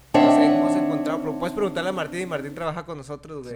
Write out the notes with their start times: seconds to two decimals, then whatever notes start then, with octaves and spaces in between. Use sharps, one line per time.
0.14 D#3 C4 D4 C#5 E5 F#5